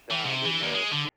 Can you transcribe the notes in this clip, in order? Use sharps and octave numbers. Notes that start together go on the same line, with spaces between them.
E3
C3
E3
D#2
G#3
D3